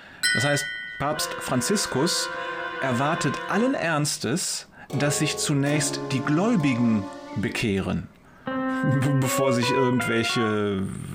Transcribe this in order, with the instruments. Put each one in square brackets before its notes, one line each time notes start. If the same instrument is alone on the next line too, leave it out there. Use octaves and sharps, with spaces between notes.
[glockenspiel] F#6 A#6 B6 G7
[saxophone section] E3 F3 F4 B4 C5
[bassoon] F2 [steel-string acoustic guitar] G#3 F#4
[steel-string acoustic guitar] C#3 F3 G#3 [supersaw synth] D4 [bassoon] F4
[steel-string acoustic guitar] C#4
[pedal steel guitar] C4
C#5
B4
F5
F#4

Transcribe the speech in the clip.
Das heißt, Papst Franziskus erwartet allen Ernstes, dass sich zunächst die Gläubigen bekehren, bevor sich irgendwelche